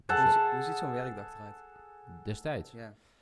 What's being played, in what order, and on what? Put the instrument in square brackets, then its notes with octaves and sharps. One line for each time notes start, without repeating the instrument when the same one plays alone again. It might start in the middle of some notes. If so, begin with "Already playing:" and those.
[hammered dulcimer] G#4 A4 F#5 A5